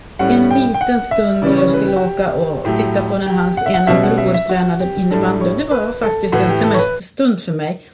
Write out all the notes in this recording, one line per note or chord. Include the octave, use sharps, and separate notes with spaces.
A2 G3 C#4 F#5
G5
G5
F#5
E5
C#3 E3 G3 C#4 D5
C#5
B4
G4
F#4
G4
A2 F#3 A3 G4
G4
F#5
E5
F#5
B2 G3 C#4 E5
F#5
E5
E5
F#4
G4
A2 G3 D4 A4
C#5
B4
A4
A2 E3 A3 F#4
G4
A4
C#5
B4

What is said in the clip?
en liten stund då jag skulle åka och titta på när hans ena bror tränade innebandy. Det var faktiskt en semesterstund för mig.